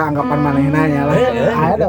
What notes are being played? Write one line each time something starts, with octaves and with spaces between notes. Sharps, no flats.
B3
C#4
B3
A#3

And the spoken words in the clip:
anggapan manehna nya lah Eh, eh, ada